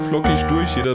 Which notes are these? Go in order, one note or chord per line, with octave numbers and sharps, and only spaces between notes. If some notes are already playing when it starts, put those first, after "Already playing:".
Already playing: D#3
D#2 F#5